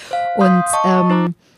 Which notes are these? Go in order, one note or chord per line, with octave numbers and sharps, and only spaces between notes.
C5 F5
F5 C6 D#6 G6
D#5 A5 C#6
D#4 C5 A#5 D6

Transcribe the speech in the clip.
Und ähm,